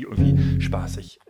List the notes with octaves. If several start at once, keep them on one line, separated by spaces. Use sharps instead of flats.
F#1 F2 G#2 C#3